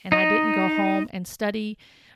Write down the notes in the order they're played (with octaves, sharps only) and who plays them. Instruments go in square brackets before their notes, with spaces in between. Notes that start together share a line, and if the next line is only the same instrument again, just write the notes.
[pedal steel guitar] D#4 D#5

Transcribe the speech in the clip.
And I didn't go home and study,